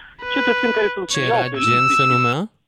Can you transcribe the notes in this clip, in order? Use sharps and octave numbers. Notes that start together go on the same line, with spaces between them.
B4
C#5
E6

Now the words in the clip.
cetățeni care să Ce iau era pe gen liste se și- numea?